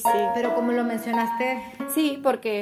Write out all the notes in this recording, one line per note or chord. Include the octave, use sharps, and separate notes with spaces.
A#4 C#5 F5 A#5
D4 E4 B4 E5
A#5
C#4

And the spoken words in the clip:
sí. Pero como lo mencionaste. Sí, porque